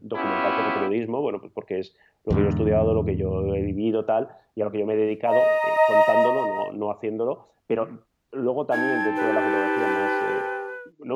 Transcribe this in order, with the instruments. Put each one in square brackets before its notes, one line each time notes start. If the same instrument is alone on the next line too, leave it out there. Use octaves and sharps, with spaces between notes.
[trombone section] B3 C#4 E4 F4 G4
[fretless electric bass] E2 G#2 D3
[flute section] D#5 A#5
[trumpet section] C4 G5 A5 [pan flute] D#4 [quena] G#6
[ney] G4 [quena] B4